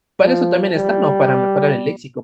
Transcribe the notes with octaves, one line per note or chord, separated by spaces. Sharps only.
F3
G3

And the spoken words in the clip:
para eso también está, ¿no? Para mejorar el léxico,